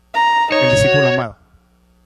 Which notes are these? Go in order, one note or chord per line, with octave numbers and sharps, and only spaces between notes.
A#5
D#4 C#5
F#4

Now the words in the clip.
El discípulo amado.